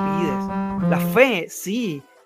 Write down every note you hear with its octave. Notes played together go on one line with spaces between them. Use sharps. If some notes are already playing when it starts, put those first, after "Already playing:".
Already playing: G3
G3
F3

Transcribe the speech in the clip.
pides. La fe sí